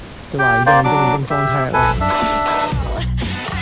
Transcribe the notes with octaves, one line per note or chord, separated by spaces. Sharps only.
G4 G5
A#3 C5 D5 G5
F#3 D4 D6
G4 E5
A4 B4 G#5
D4 E5